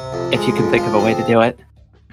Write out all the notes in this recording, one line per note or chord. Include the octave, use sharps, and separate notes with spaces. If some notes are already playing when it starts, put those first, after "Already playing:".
Already playing: C3
F2
G#3
F2
F3
C4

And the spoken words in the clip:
if you can think of a way to do it.